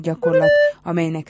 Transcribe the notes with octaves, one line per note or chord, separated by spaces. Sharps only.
B4
C5
D5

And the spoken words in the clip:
gyakorlat, amelynek